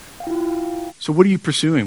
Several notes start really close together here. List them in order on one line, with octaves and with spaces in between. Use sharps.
F5 G5 E4 F4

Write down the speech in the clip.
So, what are you pursuing?